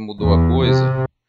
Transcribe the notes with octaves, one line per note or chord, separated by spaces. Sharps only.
E2
C3